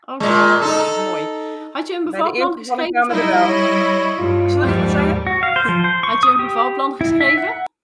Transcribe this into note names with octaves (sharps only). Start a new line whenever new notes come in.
A#2 G#3
D#4 A4
G3 D#4 E4 D#5
C#5
G2 F4
D#2 G#2 F3 G3
F#4
F5
C5
F3
C5
C#6
D#6
G4
E4
E5
F#5